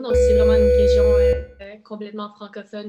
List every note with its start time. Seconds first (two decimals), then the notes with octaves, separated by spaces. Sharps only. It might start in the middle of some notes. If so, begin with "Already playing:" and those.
0.10 C#2 B4